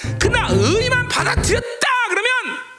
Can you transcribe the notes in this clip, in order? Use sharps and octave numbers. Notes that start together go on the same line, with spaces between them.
A2 C3
D1 G1 C2
G#2 F3 F#3 A#3
F1 G#2 D3
C#3
F#1 B1 E2